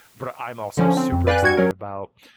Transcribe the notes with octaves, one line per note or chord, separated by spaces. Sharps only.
D3 F3 C#4
C4
F2
B4 D5 F5 G5 G#5 F#6
G2 F#4 G#6 C#7
F#3 C#4 A#4